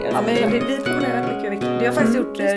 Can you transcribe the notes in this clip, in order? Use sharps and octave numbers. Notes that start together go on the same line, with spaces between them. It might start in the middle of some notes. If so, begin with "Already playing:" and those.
Already playing: G#3 C#4 G#4 B4
B2 D#5
C#5
G#3 C#4
D#5
B2 F#5
F#5
G#3 C#4
B2 D#5
G#3 C#4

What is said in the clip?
i alla Ja men det, vi promenerar rätt mycket och Viktor. Det har faktiskt Mm, gjort, eh, det.